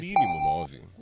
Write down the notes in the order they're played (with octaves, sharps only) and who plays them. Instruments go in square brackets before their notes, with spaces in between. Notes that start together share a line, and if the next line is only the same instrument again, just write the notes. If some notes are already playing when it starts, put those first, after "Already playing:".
[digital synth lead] G5